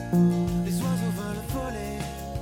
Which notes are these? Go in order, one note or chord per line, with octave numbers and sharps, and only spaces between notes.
F3